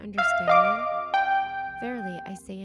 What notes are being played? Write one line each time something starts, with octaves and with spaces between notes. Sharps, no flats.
E5 F5
D#5 F5 D6
G5